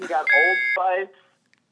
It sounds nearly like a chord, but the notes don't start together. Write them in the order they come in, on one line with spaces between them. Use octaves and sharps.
C7 G#6 C#7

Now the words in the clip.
You got Old Spice.